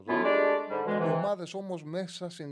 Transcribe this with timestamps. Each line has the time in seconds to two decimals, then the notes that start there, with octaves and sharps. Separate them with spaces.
0.08 F#2 A3 B3 E4 F4
0.24 G#3 A3 D4 G4 D5
0.70 G#2 D3 G3
0.86 B2 D3 E3 G#3
0.99 C3 E3